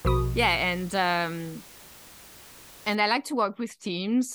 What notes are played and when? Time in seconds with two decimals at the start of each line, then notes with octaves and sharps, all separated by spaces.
0.05 A#1 B2 D#6